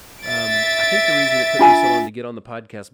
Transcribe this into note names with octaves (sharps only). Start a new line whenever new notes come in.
E5 A6 D7
D4 F4 G#5